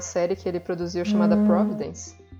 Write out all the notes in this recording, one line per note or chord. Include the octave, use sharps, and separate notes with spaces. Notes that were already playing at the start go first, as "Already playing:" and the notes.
G#3